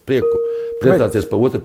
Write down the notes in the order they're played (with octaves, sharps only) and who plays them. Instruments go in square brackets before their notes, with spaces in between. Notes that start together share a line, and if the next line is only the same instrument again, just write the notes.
[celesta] A#4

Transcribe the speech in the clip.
prieku, priecāties par otru